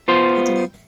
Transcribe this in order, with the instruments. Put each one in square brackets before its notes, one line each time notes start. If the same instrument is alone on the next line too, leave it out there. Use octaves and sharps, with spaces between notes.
[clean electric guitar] B3 F4 C5